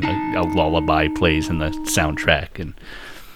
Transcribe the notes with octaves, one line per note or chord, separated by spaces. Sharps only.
D#4 A5